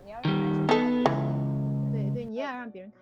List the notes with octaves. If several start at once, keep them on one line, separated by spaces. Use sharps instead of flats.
D#3 G3
B3 D#4 A4
C#2 E3